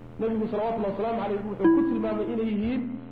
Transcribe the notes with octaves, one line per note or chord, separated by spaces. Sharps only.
E4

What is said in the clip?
nebigu salawatullahi wasalaamu calayh wuxuu ku tilmaamay inay yihiin